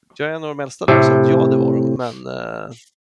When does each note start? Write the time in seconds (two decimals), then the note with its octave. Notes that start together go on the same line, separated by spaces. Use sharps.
0.88 A2 C3